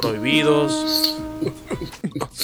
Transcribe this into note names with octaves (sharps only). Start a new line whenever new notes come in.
D#4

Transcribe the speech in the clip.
prohibidos.